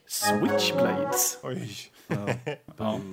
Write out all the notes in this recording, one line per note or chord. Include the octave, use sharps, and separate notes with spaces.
G#2 D#5 G#5
G#2
C#5 F#5
F#3
C#4
F#4 B4
G#2
F#4 B4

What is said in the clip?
Switchblades. Oj. Ja.